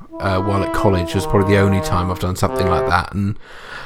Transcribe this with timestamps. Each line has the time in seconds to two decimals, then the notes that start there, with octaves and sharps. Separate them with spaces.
0.12 E4
1.12 D#3
2.48 C3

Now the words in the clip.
uh, while at college was probably the only time I've done something like that, and